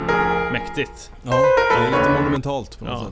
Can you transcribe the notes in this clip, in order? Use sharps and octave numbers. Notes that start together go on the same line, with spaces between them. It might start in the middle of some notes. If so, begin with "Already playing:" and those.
Already playing: D2 C#3 F3 A3
G#4 A#4
C5
B4
A#4
A4 B4
F1 D#2 D3 B4 C#5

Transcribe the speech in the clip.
Mäktigt. Ja, det är Ja. lite monumentalt på något Ja.